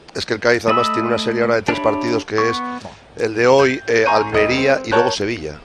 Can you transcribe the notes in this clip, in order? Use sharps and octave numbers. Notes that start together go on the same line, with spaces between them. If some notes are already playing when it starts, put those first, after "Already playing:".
A3 D#5 B5 E6
D4 G4 C#5 E5 B5
B3 C#6
G6
G#5 A#5 C6 C#6 G6 D#7
E1 D#5
C4
A#4 C#5 A5 F#6 G6